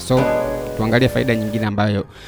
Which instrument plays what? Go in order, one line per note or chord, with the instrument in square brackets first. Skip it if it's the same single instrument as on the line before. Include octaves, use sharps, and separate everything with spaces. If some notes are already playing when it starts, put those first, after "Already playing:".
[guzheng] B2 G#3 B3 D4 G#4 [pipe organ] C#5
[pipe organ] B4
D5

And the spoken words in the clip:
So tuangalie faida nyingine ambayo